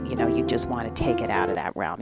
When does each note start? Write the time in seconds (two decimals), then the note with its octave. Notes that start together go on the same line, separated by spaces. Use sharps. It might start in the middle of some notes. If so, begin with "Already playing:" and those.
Already playing: E2 D3 A3 C4
0.17 E4 G4
0.46 F4
1.00 E4
1.05 F4
1.34 F4 A4